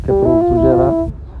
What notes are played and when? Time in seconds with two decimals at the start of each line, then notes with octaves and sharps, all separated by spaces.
0.10 G3
0.25 E4
0.41 F4
0.57 E4
0.72 F4
0.89 E4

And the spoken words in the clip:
productos lleva?